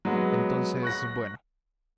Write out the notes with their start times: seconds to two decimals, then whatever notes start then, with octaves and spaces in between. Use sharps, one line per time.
0.05 F#3 G#3 B3
0.82 C#6 F#6 A#6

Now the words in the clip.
Entonces, bueno,